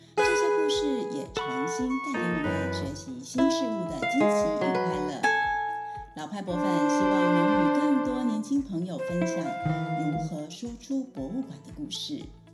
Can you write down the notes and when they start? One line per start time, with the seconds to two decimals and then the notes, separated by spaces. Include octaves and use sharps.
0.17 G#4 B4
1.37 A4 F#5 B5 C#6
1.90 C#6
2.14 A#3 D#4 F4 A4
2.44 F#2 E3 B4
3.38 E4
4.02 F5
4.20 G#3
4.61 F#3
4.75 B4
5.23 A4 G#5
6.52 D4 C5
8.98 C5
9.22 E4
9.44 F5
9.66 D#3 E3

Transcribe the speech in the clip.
这些故事也重新带给我们学习新事物的惊奇与快乐。老派博粉希望能与更多年轻朋友分享如何输出博物馆的故事，